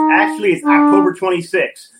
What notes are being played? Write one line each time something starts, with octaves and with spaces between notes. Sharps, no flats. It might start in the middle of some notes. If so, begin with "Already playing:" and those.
Already playing: D#4
D4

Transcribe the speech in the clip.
Actually, it's October 26th.